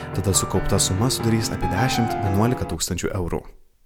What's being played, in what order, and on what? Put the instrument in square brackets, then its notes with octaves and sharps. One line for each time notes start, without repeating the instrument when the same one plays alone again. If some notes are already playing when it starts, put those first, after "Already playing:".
Already playing: [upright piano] E1 D3
E1
E1 D6
D3
E1
F3
D2
C3
C3 G#5
G5
D2
F#5
F3
F5
E3
C#3